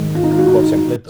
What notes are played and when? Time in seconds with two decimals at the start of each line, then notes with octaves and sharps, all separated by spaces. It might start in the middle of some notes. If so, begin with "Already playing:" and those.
Already playing: G#2 D#3 G#3
0.15 F4
0.24 D#4
0.31 F4
0.39 F#4
0.48 D#4